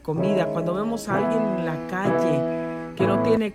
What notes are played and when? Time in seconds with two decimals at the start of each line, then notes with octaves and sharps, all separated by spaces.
0.16 D#3 G#3 C#4 E4
1.10 E3 B3 E4
2.05 E3 B3 E4
2.99 A2 E3 B3 E4